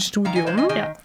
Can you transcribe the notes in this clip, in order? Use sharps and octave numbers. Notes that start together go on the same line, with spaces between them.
D#3 F5 A#5
D#5 G#5
G#3 C5 F5
D#5 G#5
D#3 D#5 G#5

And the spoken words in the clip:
Studium. Ja.